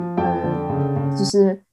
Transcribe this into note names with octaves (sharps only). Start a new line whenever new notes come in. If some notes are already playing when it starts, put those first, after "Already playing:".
Already playing: F3
F2 G5 A5
D3
C#3
C#3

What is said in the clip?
嗯，就是。